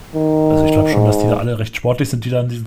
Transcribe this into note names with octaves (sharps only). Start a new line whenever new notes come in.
D#3
G#2